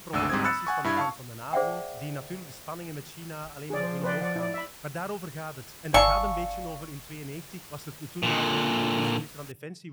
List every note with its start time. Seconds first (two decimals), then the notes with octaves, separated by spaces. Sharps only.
0.13 G#1 D2 D4 E6 D#7
0.30 G#2 G3 C4 D#6 G#6
0.44 B5 E6 F#6 A6 C#7
0.67 F#5 G#5 C#6
0.84 G2 E4 B5 G#6
0.97 F5 A5 C#6
1.53 G#4 C5 D5 E5 F#5 G5
3.70 F3 G#4 D5
3.83 C5
4.04 B4 C5 D5
4.21 D5 F#5
4.36 E4 D5
4.54 E5 B5
5.94 G1 D5 F5 G#5 A5 C#6 E6
8.23 A#2 D3